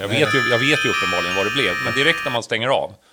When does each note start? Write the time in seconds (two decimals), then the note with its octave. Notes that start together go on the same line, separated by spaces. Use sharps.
0.25 D#6 E6 F#6 G#6 A6 D7
0.72 G6 D7 D#7 F#7 G7
0.93 D6 D#6 G#6 A#6 D7 G7
1.29 D#7 F7
1.66 A#6 D7